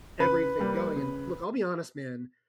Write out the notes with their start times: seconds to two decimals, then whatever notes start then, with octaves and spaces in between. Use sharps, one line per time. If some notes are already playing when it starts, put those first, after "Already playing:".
0.20 C#3 B4 B5
0.59 G3 A#3
0.96 C#3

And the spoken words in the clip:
everything going. And look, I'll be honest, man.